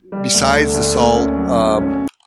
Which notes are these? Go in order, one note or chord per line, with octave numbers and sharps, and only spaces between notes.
G3
D2
D3
D2
A#3
C#4
F#3
B2
C#4